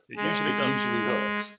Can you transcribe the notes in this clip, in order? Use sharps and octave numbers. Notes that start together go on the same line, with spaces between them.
G#3